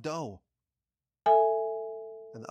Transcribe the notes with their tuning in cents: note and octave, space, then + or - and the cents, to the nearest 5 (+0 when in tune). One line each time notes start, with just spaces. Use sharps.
A4 +15 E5 +0 G#5 +0